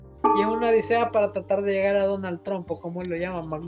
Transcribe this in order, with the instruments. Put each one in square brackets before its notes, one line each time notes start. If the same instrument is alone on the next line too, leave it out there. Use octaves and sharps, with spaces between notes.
[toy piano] D#4 G#4 A4 A5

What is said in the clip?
Y es una odisea para tratar de llegar a Donald Trump, o como lo llama,